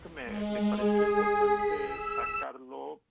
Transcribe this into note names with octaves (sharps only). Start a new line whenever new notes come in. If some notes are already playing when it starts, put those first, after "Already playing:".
G#3
G#4
B6
E6